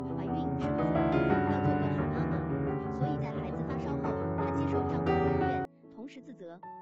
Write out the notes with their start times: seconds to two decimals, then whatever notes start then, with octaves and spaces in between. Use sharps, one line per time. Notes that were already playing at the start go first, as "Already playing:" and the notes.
Already playing: E2 C3 C#4
0.10 E3
0.27 E2
0.44 C#3
0.61 D2 D4
0.78 E3 D#4
0.95 D2 E4
1.12 C#3 F4
1.29 G2 F#4
1.47 G2
1.64 D3
1.81 D3
1.98 D#2
2.15 E3
2.33 D#2
2.49 C#3
2.66 D2 G4
2.84 D2
3.01 D3
3.18 D3
3.35 D#2
3.52 E3
3.69 D#2
3.86 C#3
4.04 F#2 A4
4.20 E3
4.38 F#2 G#4
4.55 C#3
4.72 E2 G#4
4.90 E3
5.06 E2 G4
5.23 C#3
5.41 F#4